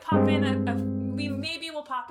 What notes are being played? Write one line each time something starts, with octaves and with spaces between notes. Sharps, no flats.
G2 G#3 C4